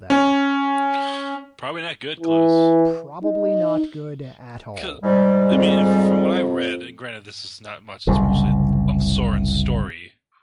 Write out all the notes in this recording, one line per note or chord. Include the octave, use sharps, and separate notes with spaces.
C#4
E3
D#4
G#2 G3
F2
F#1 C2 A2 C#3